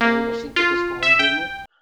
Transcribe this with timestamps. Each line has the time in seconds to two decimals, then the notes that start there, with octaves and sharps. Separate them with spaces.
0.01 A#3
0.56 F4
1.03 E5
1.19 G5